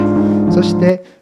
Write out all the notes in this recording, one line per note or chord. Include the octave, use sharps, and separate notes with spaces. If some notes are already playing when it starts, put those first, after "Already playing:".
Already playing: G#2 D4 F4
G#2
F3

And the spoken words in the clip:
そして